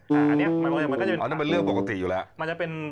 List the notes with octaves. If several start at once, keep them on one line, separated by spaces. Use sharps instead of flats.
D3
E3
D3
C3
A#2
A2
G2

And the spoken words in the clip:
อ่าอันเนี้ยมันก็จะมันก็จะเป็นอันนั้นเป็นเรื่องปกติอยู่แล้ว มันจะเป็น